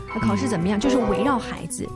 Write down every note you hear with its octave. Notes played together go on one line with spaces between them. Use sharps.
B5 C6 E6 C#7
A2 G3
G3 A#3 B4 D#5
C3 B4 G5 C#6
B3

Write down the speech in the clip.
考试怎么样？就是围绕孩子。